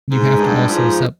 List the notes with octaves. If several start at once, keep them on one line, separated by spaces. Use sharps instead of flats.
G#2
G#3
G2
G#2 F3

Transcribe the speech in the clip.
you have to also accept